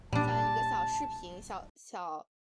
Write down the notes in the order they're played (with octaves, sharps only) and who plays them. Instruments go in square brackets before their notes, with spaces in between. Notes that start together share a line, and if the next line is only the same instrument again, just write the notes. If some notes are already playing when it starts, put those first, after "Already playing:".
[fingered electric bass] A#2 [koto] G3 D4 [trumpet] A5